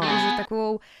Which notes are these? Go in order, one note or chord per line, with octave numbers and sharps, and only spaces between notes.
A3
B3 G#4